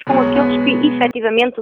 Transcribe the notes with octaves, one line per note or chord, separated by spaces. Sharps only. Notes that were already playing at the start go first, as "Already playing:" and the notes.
B2 F#3 G#3
G#3
B3
G#3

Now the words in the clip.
com aqueles que efetivamente